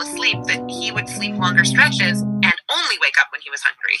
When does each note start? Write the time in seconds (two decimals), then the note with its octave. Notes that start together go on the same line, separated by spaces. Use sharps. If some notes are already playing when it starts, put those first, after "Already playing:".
Already playing: D4
0.12 F4
0.33 B2
0.54 B3
0.75 F4
0.96 B2
1.16 G#3
1.39 C3
1.59 C3
1.80 C3
2.01 G#3
2.22 G#3